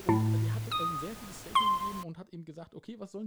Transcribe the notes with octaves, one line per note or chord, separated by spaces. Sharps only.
A2
D#6
C6